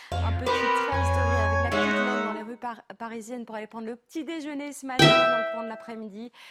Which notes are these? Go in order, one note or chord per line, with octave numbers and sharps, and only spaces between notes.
F2 F5
B3 C4 G4 A#4 B4
F2 C#5 G#5
G#3 D#4 E5 F#5
E5 G5